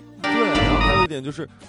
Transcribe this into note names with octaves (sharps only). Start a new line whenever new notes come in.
D4 G4 A#4
G1 A2 A#3 D#4 B5
A#5 D#6